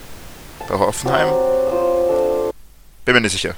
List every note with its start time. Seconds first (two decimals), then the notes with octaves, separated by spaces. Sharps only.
0.60 A5
1.06 F#3 C4 G4
1.67 F4 C5 D#6
2.09 D4 A4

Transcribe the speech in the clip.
Bei Hoffenheim? Bin mir nicht sicher.